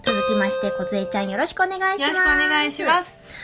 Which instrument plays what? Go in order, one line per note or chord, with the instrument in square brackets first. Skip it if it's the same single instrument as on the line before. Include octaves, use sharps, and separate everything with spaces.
[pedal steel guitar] C5 D#6